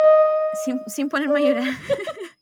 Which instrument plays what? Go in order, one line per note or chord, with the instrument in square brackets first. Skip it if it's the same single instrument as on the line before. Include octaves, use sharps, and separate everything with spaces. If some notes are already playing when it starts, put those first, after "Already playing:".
Already playing: [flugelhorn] D#5
D5